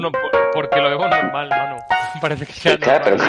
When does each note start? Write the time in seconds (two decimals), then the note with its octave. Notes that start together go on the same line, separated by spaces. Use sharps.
0.14 C5
0.33 A#4 C#5
0.72 C#5 F5
1.02 F5
1.12 D#5 F#5
1.51 F5 G#5
1.91 F#5 A#5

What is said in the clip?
vemos, no, por- porque lo vemos normal, mano. Parece que sea Claro, normal.